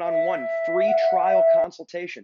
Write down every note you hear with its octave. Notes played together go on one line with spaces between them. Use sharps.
E5
F#5
E5
F#5
E5